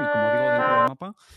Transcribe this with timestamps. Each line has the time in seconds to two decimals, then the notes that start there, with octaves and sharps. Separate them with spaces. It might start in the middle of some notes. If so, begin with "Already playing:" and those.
Already playing: D4
0.56 F2 D3 F3 C4